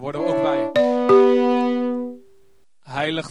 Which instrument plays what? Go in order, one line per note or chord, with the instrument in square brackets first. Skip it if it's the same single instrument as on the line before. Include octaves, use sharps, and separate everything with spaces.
[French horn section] D4 E4 C#5
[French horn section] B3 [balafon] D5
[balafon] G4